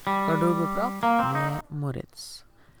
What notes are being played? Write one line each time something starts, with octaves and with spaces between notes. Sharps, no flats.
G3
A#3
C4
D#4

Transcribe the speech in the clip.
garderobeprat med Moritz.